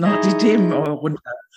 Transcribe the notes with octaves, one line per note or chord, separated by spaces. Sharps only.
D#4 E4 G#4 C#5 D#5 E5